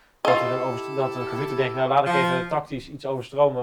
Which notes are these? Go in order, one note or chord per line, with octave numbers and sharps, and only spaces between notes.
E4 F4 G4 A4 D#5
F3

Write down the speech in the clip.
dat, er een overst- dat de computer denkt, nou laat ik even tactisch iets overstromen,